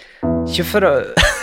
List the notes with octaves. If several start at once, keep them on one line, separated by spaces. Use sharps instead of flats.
E2